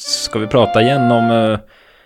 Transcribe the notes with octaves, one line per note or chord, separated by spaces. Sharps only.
C3 D4 D5
E3 G3 C4
C3 F4 F5
E3 G3 C4
G2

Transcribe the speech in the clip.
Ska vi prata igen om eh,